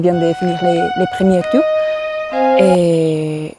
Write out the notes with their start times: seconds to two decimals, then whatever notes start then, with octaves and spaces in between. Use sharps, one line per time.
0.13 F#5
1.41 D#5
2.32 C4 C5 F5 G#5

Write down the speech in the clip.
vient de finir les, premiers tours. Et,